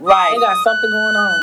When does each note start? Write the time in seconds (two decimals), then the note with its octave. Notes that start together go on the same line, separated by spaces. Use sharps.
0.06 D#6
0.37 D#6
0.66 F#6